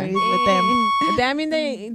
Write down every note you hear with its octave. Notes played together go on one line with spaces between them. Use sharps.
C#6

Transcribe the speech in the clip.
memories with them. Eh. They- I mean, they mm.